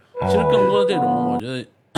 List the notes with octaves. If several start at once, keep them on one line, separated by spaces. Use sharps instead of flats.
B4
D3 F3 B3